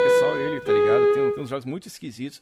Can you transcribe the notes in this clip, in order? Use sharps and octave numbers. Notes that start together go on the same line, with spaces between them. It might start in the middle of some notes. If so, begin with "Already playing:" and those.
Already playing: B4
G#4